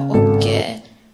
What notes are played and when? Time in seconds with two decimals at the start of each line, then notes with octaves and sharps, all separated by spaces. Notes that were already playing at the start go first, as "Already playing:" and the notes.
Already playing: C#3
0.14 G#1 A4